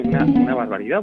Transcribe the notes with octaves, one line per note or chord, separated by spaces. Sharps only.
A#3
E3
D4
C#4
B3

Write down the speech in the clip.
una, una barbaridad